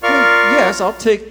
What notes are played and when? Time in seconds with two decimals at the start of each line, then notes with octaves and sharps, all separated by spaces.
0.03 F4 A#4 D5 F5 C#6 F6